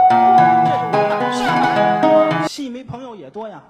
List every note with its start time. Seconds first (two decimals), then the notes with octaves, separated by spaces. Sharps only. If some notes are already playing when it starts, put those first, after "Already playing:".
Already playing: F#5
0.10 A#2
0.38 E3
0.65 E3
0.93 G#3 G#5
1.20 B3
1.48 E3 F#5
1.56 G#5
1.63 F#5
1.76 G#3
2.03 D#4
2.31 E3